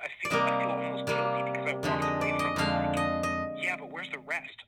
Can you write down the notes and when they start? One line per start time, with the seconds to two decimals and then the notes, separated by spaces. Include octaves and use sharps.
0.25 D5
0.30 C3 G3 A#3 D#5
1.07 C3 G3 A#3
1.83 F2 D3 G#3
2.02 D#5
2.21 D5
2.39 D#5
2.56 F2 D3 G#3 F5
2.97 D#5
3.23 D#5